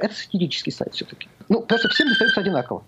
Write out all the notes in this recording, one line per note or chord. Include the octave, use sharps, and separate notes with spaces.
G6
F#6
A6
G6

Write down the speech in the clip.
Это сатирический сайт все-таки. Ну, потому что всем достается одинаково.